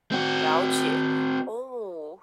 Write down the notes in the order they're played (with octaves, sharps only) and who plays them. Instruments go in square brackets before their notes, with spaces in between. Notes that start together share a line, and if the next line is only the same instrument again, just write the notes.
[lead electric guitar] C4 F#4